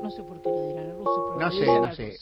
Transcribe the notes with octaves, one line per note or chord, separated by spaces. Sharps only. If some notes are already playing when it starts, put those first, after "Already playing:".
Already playing: F4 G#4 C5 G5
F4 G#4 C5 G5
F4 A#4 C#5 G#5 C#6
F4 A#4 C#5 G#5 C#6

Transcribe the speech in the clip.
No sé por qué lo dirán al ruso, pero no lo sé, no sé.